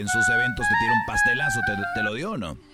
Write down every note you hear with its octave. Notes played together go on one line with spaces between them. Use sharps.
F#5
G#5
A#5
A5
G#5
G5
F#5
G5
F5
F#5